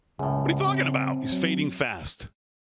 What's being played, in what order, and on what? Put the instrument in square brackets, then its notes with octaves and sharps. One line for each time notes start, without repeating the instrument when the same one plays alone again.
[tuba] C#2 [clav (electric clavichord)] F#2 A2 [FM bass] C#3
[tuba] C4
[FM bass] F#3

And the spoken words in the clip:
What are you talking about? He's fading fast.